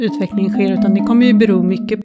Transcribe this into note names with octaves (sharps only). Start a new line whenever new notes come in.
D4
G#3
B3
G#3
D4
G#3
A#3
G3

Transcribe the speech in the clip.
utvecklingen sker, utan det kommer ju bero mycket